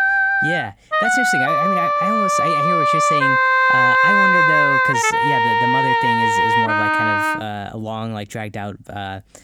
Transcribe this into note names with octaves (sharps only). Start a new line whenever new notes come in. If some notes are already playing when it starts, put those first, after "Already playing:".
Already playing: G5
D#5
F#5
D5
C5
A#4
A4
A#4
D#4